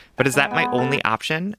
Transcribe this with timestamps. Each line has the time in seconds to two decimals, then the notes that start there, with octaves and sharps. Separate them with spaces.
0.18 G#5
0.34 G#3
0.51 B3
0.78 A4